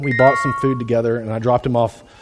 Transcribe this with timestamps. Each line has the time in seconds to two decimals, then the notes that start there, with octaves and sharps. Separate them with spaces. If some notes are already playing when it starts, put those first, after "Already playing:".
0.03 C7
0.11 A#6
0.19 F6
0.27 C#6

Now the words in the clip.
We bought some food together, and I dropped him off